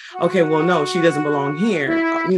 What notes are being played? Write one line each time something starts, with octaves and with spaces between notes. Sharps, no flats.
F#4
E4